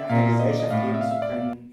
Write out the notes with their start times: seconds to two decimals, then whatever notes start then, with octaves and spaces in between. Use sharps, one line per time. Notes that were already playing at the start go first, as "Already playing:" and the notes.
Already playing: D5 E5
0.10 A#2 F5
0.39 D#5
0.51 D5
0.60 D#5
0.70 A2 F5
0.94 E5
1.01 F5
1.11 E5
1.22 D5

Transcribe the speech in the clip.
einer Gesellschaft leben zu können,